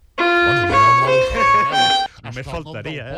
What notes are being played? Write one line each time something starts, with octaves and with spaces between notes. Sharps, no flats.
F4
C#5
C5
C#5
G5